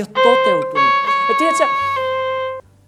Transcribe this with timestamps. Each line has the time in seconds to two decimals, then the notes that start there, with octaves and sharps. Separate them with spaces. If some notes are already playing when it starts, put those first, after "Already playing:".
0.15 C5
0.75 C#5
1.06 C#5
1.96 C5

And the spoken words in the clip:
ole toteutunut. Ja tiedätkö,